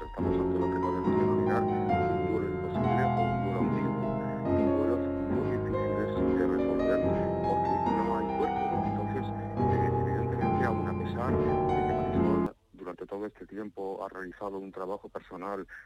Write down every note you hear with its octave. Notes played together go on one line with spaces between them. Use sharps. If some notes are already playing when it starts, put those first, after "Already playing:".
Already playing: A#5
F2 C#3 F#3 A3
A#5
B5
A#1 G#2 D#3 F#3 A#5
G5
F#5
F2 D3 F#3 F5
E2 B2 G#3 E5
F#5
F5
F5
F5
C2 C3 D#3 G#3
E5
F2 C#3 F3 D#5
C#5
G#1 G#2 D#3 F#3
C5
D#2 C#3 F#3
D5
D#5
F2 C3 E3 G3
G#5
A5
C2 C3 E3 A#5
G5
F#5
G5
G#1 G2 E3
F#1 E2 B2 G3 G#5
F#2 D3 F3 G#3 G5
F1 D#2 D3 F#3 A3
G5
F#5
E5
F2 C#3 F3 G#3